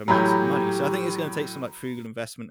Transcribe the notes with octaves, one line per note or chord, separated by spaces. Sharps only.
A2 E3 F#3 G4 A#5 B5 G6